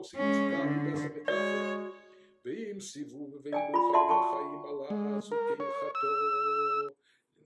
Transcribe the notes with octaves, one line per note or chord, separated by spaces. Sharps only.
G#3 C#4
D3
G#3 F#4 C#5 D5
D5 G5 G#5
F4 B5
F#4 D5 E5 F#5 A5 C6
G5 A5 C#6
G#3
A#4
C#5
E6